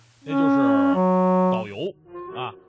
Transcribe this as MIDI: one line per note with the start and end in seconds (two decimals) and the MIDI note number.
0.24 0.93 61
0.95 1.59 54